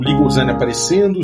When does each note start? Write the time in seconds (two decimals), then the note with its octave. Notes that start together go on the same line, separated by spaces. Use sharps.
0.05 C#2 C#3 G#3 G#4
0.44 A#2 A#3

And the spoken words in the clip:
legal design aparecendo,